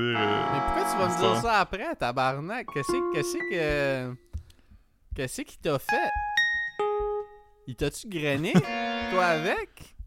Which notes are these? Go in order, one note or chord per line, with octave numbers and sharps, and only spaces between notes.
F#3 A#3 C#4 E4
C#6
F4
B6
G#5
A#6
G#4
A#3 B3 F4 A#4 C#5 F5 A6